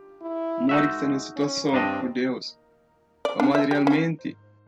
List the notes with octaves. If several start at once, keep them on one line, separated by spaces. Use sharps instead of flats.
E4
G#3 D#4 F#4 E5
C#4
G2 C4 D4 D#5
D5
D4
E5
G4
C#4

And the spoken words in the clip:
Amor, que está numa situação com Deus. Amor, realmente,